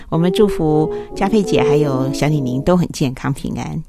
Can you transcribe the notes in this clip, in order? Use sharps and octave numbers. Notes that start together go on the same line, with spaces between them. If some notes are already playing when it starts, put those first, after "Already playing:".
G4
A#2 G#4
E2 D3 C#4 F#4
B3 A4
C#4 E4
E3 G#3 A#3 D#4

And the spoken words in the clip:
我们祝福佳佩姐还有小李宁都很健康平安。